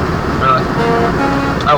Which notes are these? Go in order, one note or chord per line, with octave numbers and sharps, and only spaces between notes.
A#3
C#4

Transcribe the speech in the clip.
Really? I